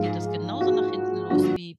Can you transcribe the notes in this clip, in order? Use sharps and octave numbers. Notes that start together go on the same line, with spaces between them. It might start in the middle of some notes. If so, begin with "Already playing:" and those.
Already playing: G#2 F3 G#3 F4
F#4
G2 D3 F3 F#4